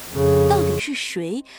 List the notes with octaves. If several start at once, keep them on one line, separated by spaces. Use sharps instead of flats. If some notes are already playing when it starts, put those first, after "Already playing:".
F2 C#3